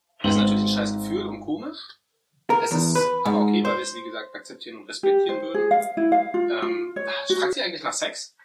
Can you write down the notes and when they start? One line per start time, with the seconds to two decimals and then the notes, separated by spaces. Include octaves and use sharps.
0.24 G#1 G#2 B3 C4 F#7 G7
2.50 A#4
2.71 E2
2.95 B4
3.26 G#2
3.65 C5
5.03 G4
5.29 C5
5.54 G#4
5.71 F5
5.97 E4
6.12 F5
6.34 F4
6.62 F4
6.96 C#5
7.30 F#4